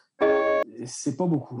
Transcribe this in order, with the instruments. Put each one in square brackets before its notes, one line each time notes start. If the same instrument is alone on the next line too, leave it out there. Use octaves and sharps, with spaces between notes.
[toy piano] C#4 E4 G#4 D#5 [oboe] C#5